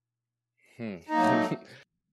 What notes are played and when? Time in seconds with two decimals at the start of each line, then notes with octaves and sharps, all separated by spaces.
1.09 D#4
1.13 A#3
1.17 F#3
1.21 A3